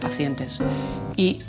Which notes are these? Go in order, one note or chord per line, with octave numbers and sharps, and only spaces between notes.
B3 D#5
G1 C4 C#4 A#4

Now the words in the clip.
pacientes y